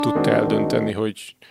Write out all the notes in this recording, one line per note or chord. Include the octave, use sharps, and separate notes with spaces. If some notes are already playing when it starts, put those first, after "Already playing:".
Already playing: D4
D#3 G#3 C4 D#4 F#4
D#3 G#3 C4 D#4 F#4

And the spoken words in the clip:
tudta eldönteni, hogy